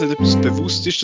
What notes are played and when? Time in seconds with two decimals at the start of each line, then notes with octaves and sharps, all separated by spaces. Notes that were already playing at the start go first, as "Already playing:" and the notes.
Already playing: A4
0.19 G2 F3 C4